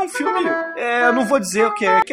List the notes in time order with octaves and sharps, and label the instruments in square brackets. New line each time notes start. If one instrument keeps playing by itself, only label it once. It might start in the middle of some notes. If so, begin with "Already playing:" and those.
[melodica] B4
A4
F#4
E4
E4
G#4
A4